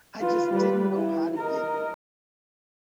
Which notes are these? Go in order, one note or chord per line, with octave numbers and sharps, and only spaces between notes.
F4 B4
G3 B4
E4
A#4 D#5